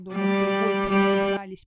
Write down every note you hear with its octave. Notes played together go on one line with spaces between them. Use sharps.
G3
G3